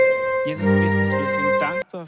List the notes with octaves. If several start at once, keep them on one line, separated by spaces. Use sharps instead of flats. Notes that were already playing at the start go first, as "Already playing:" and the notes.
Already playing: C5
G2 G3 A#4
C5